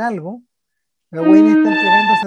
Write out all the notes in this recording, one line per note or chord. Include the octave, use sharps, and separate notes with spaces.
D#4
A5